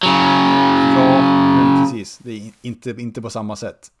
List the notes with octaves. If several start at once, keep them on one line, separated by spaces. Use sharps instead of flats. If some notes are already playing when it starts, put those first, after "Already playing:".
C#3 F#3